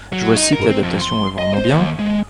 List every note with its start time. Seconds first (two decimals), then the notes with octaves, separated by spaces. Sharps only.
0.12 F#3
0.36 D#4
0.53 A#4
0.69 C4
0.83 F2
1.01 C6
1.38 D#5
1.54 C5
1.70 D#2
1.99 G#3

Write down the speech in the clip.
Je vois site, Ouais. l'adaptation est vraiment bien.